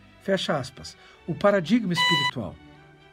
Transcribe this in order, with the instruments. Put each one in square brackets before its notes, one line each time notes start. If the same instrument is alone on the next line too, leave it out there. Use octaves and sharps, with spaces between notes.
[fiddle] B5